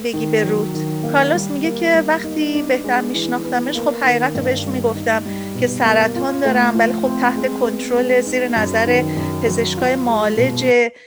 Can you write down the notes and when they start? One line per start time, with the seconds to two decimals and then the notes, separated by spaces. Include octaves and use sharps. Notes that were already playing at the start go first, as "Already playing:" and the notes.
0.13 D#3
0.43 F#3
0.74 D#3
1.03 A#3
1.33 G3
1.64 A#3
1.94 G3
2.24 D#4
2.55 D4
2.84 G#3
3.15 E3
3.44 B3
3.75 A#3
4.04 D#3
4.35 G2
4.65 G3
4.95 D#4
5.26 G3
5.55 B2
5.85 A#3
6.16 F4
6.45 A3
6.75 F3
7.06 C4
7.36 G#3
7.66 B3
7.96 G#3
8.26 D#4
8.56 F#2
8.86 D#3
9.17 F#2
9.46 F#3
9.77 F4
10.07 G#3
10.37 B2